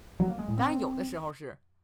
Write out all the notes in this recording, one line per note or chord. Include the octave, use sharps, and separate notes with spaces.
F#3
A#3
G#3
A2
C4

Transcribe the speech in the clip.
当然，有的时候是